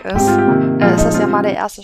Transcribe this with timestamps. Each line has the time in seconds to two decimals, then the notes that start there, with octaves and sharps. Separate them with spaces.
0.15 G#2 G3 C4 G4
0.27 F4
0.38 G4
0.48 C3 D#3 A#3
0.81 A#2 F3 G#3 F4
0.98 D#4
1.14 C#3 G3 C4 F4